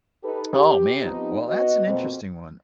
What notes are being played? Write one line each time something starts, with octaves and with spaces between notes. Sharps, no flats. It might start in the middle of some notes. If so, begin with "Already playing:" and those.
D#4 G4 A4 B4
G4
F3 B3 C4 D#4
B3 F#4 D#5
F2 B2 A#3 C4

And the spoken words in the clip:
Oh man. Well, that's an interesting one.